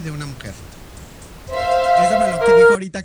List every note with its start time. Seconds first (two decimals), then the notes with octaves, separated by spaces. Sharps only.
1.51 C5 E5 F5
2.41 A#4